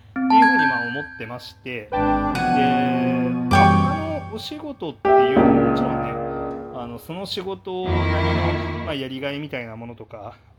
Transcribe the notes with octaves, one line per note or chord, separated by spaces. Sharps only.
C4
A5
G#6
G6
G#1 D4 B4 G5 A5
B2 F3 F#5 G#6 D#7
F#2 E3 G3 C#5 G5 D6
G4 E5
C#2 A#2 D4
F2 D#3 F3 A#3 E4